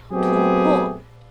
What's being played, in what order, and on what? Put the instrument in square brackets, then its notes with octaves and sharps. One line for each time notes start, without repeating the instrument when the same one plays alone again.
[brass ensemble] F#3 A3 B3 C4 G4 G#4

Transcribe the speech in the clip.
突破，